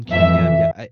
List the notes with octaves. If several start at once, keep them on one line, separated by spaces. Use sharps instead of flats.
F2 E3 E5